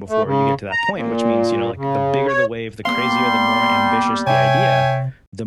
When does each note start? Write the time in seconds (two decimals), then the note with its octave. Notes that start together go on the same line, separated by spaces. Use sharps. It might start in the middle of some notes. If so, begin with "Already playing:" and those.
0.09 A3
0.25 C#3
0.72 A#5
0.94 A#2
1.76 C#3
2.27 C#5
2.85 G3 A#3 B3 F5 C6
4.27 C3 C#5 E5 G5 G#5